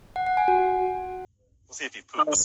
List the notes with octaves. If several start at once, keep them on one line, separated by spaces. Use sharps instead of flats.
F#5
F#5
G#5
F#4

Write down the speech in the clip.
we'll see if he Oh, poops.